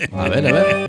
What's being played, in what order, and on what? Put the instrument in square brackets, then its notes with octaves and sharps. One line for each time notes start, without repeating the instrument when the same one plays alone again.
[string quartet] G2 C#4
[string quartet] G4 D#6 [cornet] D5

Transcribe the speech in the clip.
a ver, a ver.